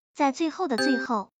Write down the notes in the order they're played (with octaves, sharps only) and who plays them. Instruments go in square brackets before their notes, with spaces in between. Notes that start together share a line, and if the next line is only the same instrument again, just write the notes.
[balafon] C4 G4 C5 [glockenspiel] G6